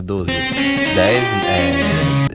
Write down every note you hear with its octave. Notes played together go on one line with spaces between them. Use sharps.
C4
C4
C#4
C#4
D#4
F4
G4
F4
C#4
C#4
G#3
D#3
C#3